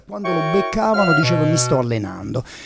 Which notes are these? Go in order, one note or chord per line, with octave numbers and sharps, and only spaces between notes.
E4 F#4 A#4 C#5 G5 C#6
F#3 E5 F5 F6
B2